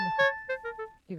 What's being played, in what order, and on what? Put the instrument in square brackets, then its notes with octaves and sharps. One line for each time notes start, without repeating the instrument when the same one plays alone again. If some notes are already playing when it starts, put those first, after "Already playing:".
Already playing: [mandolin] A5
[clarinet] C#5
C5
A#4
A4